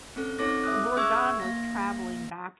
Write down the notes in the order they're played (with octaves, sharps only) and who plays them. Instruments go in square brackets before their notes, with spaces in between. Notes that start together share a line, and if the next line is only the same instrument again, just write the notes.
[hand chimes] C4 C#4 A4
C4 D#4 A4 C#5 D6 A#6
E5 D6 D#6 F#6
C#4 G#4 E5 C#6 E6 G#6
A#3 F5 A#6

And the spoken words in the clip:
Lord Don was traveling back